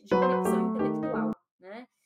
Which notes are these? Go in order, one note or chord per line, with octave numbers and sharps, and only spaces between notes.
F#3 B4
C5
B4
A3 G4
D#3 G4
D#4
A3